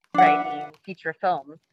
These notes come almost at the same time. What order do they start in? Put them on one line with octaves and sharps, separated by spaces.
D4 F#5 E5 B4